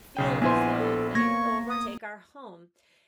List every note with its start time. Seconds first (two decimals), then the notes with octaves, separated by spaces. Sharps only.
0.17 B1 C#3 G5
0.42 A#1 B3 E4 C5 G#5 C6
0.79 A4
1.15 A#3 C#6 G#6 A#6
1.70 D#6